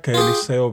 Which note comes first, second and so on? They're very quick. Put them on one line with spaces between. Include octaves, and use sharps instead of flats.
F4 G#4 G4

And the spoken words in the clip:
que Eliseo